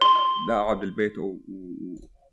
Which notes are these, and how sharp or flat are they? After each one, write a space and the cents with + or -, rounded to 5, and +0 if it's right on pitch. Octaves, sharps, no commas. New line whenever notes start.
C6 +0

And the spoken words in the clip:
لا أقعد بالبيت و... و...